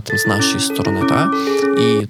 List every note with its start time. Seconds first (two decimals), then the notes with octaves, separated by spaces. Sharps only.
0.10 A4 A6
0.25 E4
0.39 C#4
0.55 C#4
0.70 A4
0.85 E4
1.01 C#4 D6
1.16 C#4
1.32 A4
1.47 G#4
1.62 C#4
1.77 G#4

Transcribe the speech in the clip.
там з нашої сторони. Та? І